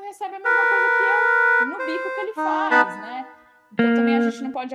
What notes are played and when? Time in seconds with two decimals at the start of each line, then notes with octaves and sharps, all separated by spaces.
0.45 A#4 B4
1.79 C5
2.37 D#4
2.71 B3 D#4 B4 A5 B5
3.79 A#3